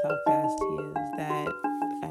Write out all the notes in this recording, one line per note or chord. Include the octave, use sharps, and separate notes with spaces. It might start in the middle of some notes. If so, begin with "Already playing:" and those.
Already playing: D5
B4
D#4 D#5
D#4
G4
B4
D4 F5
D4
F#4
B4
D4
D4